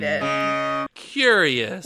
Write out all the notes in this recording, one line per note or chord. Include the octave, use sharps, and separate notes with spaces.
C#3 D#5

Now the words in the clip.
did. Curious.